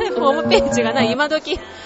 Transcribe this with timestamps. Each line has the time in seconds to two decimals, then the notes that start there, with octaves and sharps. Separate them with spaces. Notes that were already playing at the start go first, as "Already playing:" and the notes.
Already playing: F#4
0.10 B4
0.16 A#3
0.30 D5
0.45 A#2
0.51 C#5
0.71 A#2 D5
0.99 A#2 E5